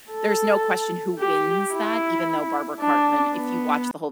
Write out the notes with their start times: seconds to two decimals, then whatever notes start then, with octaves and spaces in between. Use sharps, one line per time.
0.12 A4
1.19 G4
1.73 E4
2.81 D4
3.34 B3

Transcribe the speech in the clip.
there's no question who wins that even though Barbara Cartland if you watch the whole